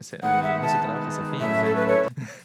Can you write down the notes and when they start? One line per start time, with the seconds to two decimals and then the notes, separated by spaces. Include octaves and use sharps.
0.23 D#3 G#3 B3 F#5
0.43 E5
0.62 A5
0.81 D#3 G#3 B3
1.40 A2 F#3 A3 C#4 E4 E5
1.64 A4
1.76 B4
1.88 C#5